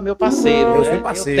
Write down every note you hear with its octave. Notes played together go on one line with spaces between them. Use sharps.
F#4
B3
C#4
E4
A#3